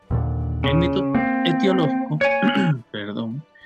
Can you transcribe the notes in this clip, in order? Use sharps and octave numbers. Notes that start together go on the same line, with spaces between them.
D#2 A#2 D3
C#3
A#3 C4
C#5 G#5